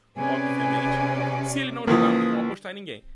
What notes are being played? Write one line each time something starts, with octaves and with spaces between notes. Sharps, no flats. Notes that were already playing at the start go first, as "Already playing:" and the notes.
C3 C#4 G#4 B4 D5 G#5
C#2 E3 F3 A#3 D#6